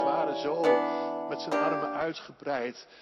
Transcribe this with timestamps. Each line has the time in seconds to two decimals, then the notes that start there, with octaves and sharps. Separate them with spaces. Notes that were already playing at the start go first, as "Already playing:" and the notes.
Already playing: E3 G3 A#3 C#4
0.64 E3 B3 D4
1.51 A#3 D4 G4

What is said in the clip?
ware zo, met zijn armen uitgebreid?